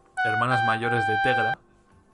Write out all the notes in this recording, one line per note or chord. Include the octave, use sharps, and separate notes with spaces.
F#5
G5
G5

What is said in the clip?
hermanas mayores de Tegra,